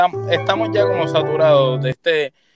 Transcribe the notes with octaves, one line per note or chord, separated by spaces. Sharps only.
A2 G4
C#5 G5 C#6
E4
G4 B4 D5
C#3 E4
G4 D5 F#5 A5
C#3 D4
A4 C#5 E5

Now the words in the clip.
estamos ya como saturados de este